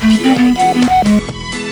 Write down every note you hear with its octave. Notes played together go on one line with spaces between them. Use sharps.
A3
C4
B3
F#5
B3
F#5
G#3